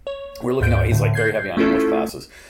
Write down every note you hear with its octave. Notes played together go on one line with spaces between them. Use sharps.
C#5
D2 G#2 G6 D7
A2 D3
G6 G#6 C7
A3 C#4 E4 F4 A4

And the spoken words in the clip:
We're looking at. He's like very heavy on English classes.